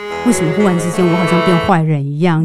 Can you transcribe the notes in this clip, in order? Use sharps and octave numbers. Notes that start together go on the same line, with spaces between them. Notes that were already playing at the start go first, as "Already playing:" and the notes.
Already playing: G#3
E2
F#3
G#2
G#2
G#2
G#2 A3
E3
E3
G#2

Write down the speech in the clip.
为什么忽然之间我好像变坏人一样？